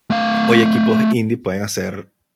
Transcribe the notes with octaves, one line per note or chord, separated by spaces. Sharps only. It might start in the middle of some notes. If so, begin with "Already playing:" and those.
A3 F5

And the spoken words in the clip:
Hoy equipos indie pueden hacer